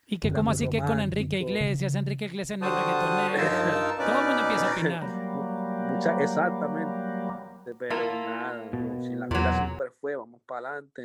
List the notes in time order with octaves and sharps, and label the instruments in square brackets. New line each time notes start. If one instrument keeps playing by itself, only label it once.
[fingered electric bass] F#2 D3 D#3
C#3
[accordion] D3 G3 F#4 C5 A5 D#6
G2 D#4 F4 A#4 A5 E6
B2 C#4 D#4 B4 D5 D6
[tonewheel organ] F#3 G3 A#3
[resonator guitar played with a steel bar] A#3 [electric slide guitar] E4 F4 A4
[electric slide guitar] B2
[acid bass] E2 [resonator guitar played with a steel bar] A#2 F#3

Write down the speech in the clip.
Y que como así que con Enrique Iglesias, Enrique Iglesias no es reggaetonero, todo el mundo empieza a opinar. Mucha, exactamente, pero nada, yo, sin la vibra siempre fue, vamos para adelante.